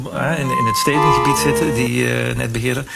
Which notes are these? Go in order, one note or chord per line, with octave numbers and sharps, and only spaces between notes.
F3 C#4
C6
F4 G#4 A5 B5 D6
D2 A#4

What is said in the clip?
in, in, het stedengebied zitten, die net beheren.